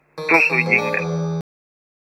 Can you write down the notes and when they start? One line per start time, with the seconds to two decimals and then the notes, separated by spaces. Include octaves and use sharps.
0.18 D#3
0.34 A#4
0.50 E3
0.66 G#2
0.78 D4
0.99 E2